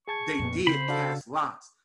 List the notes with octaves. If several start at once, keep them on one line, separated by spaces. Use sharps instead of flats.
G#4 A5 C#6 G#6
F2 A#2 B3
C#3 C4 C5 B5
D4 F#4 A4 F5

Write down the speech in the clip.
they did cast lots.